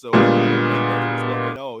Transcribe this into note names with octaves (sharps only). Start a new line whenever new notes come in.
A#2 D3 G3 G#3 B3 F4